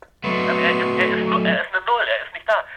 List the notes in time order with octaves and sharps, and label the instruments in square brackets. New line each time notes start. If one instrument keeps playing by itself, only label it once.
[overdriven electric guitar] F#3 A3 [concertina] B3 C6 C#6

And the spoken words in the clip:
Nein, er ist, er, ist, er ist eine Null, er ist nicht da.